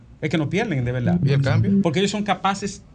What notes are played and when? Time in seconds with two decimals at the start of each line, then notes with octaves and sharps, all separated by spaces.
1.06 F3
1.23 C#3
1.49 A2
1.67 G3